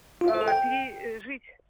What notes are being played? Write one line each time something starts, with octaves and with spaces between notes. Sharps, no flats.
F4
E5
C5
A4
G5